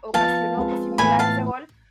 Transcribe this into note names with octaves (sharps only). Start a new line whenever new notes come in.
F3 B3 F4 B4 F5 A5
G#3 C4 F4 B4
A2 E3 B3 G#5 B5
F5 A5